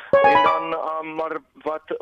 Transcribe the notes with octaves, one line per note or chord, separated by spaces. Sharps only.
C#5
G#5
B5
D6